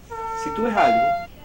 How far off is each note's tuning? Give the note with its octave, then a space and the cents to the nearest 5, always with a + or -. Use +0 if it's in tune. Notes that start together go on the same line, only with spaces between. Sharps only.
A4 +40
F5 -10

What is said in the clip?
si tú ves algo